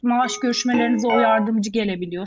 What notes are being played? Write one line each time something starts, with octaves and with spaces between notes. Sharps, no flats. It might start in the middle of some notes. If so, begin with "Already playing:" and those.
G#4 D#6 C#7
D#4 C5 A5 C7
C#5 E5 F#5 G#5 B5 E6